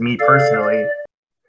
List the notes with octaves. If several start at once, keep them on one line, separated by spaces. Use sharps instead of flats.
A4 D5 F5
D5